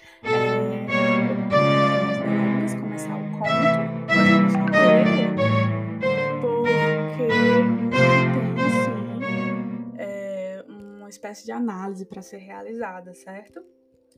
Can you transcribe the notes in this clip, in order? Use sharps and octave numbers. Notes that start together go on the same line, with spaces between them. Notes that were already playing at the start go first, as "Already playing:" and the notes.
B2 G#3 A4
B2 G3 A#3 C#5
C#3 F3 G#3 D5
C3 E3 G#3
D#3 G#3
C3 E3 A3 E5
C3 E3 G3 A#3 E5
D#3 F#3 A3 D#5
D5
A2 E3 G3 C#5
D3 G3 A#3 C5
D#3 G#3 A#4
A#2 G3 A#3 B4
C3 F3 A3 C5
A#2 G3 A#3 C5
B2 G3 A#3 C#5